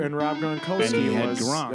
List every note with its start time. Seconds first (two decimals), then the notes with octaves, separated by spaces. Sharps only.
0.20 D4
0.35 D#4
0.57 E4
0.79 B3 A4
0.93 A#4
1.08 A4
1.22 C4